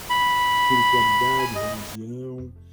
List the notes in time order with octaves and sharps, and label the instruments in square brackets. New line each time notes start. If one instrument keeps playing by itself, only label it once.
[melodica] B5
G#5
D#5